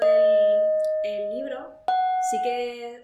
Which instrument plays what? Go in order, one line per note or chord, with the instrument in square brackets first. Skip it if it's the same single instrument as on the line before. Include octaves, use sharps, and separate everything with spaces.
[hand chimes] D#5
F#5